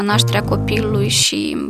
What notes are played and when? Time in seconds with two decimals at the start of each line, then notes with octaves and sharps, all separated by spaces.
0.10 A#2
0.42 G#1
0.86 C3